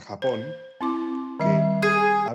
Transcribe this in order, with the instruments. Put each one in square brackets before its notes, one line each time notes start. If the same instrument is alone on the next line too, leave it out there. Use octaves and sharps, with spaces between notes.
[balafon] C5
C4 E4 D6
D#3 G3 E5
[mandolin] G#4